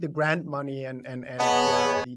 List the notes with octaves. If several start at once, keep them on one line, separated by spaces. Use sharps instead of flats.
B3 G#4 C#5 D#5 F#5 A5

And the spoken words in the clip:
the grant money and and and the uh, the